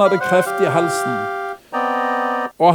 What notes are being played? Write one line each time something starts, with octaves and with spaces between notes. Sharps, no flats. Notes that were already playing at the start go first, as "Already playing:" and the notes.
F5 B5 F6
C5 F#5
G4 F5
B3 C4 D5 D#5 G5 A#5